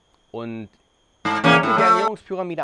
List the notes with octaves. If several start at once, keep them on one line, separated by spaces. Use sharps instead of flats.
G#2
E2 A#3 C#4
A2
A3